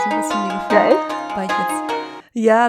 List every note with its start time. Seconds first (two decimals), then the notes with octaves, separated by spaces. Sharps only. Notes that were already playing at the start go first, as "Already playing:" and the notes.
Already playing: G#4 B4
0.11 D#4
0.30 C#3 F4
0.50 G#3
0.70 F3 D#4
0.91 D#4
1.09 C#3 F4
1.30 G#3
1.49 F3 F4 G#4
1.69 D#4
1.89 C#3 F#4 A#4